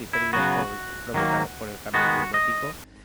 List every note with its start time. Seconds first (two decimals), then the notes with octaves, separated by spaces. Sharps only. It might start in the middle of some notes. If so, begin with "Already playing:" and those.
0.13 E4
0.33 C#3 F#3 B3 F#4
1.14 D#3 F#3 A#3
1.94 D#3 G#3 B3 F#4
2.34 D#5